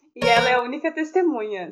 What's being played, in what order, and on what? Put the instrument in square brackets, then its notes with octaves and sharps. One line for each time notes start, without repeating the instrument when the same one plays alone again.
[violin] A#4 [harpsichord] C#5
[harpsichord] C5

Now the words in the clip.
E ela é a única testemunha.